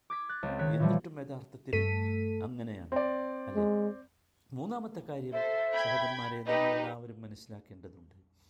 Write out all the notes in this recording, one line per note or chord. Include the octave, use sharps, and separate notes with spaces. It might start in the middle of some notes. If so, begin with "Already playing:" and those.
D6 G#6 B6
F#6 A6
C#2 C4
D#3 C#5 F#6 B6
A#2 E3 F3 G3 A3
G2 A3 A4 B6 D#7
C4 D5
G#3
A4 C5 E5
G5 B5 G#6
D#4 G4 B4 D#5